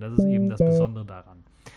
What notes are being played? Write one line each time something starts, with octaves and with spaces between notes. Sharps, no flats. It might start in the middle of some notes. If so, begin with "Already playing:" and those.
G3
E3